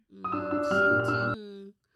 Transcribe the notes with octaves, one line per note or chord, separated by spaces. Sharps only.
D#6
D4 E6
D4 E6
G3 F6
A#2
F6
D4 E6